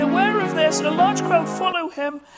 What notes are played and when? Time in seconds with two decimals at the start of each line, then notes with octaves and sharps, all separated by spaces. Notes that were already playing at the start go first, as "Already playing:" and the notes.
Already playing: F3 A#3 C#4
0.10 G#4
0.39 D#3 F#3 A#3 C#4 F#4
0.68 G#4
0.96 D#3 G#3 C4 F#4